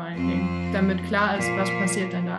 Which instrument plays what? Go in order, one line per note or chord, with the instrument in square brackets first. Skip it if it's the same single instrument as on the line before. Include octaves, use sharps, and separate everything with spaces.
[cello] F2 C4
A#2 F3